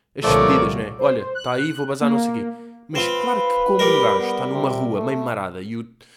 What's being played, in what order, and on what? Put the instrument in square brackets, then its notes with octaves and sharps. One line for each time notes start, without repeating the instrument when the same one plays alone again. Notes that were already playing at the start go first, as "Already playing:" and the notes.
[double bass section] C2 A#2 D3 [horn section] F3 A3 [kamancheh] A#4 C#5 [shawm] D5
[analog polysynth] C5
F#6
A#3
[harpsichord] C4 F4 [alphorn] B4
[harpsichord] G3 A#4
[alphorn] B3
C3
A3